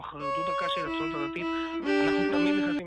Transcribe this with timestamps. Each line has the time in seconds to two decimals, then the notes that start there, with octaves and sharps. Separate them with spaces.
0.21 C#5
0.87 E4
1.39 E4
1.83 D4 G4
2.31 D4